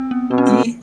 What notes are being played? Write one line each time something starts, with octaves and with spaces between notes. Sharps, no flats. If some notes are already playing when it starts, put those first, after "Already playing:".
Already playing: C4
B3
B2 C4
C#4
C4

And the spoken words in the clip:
y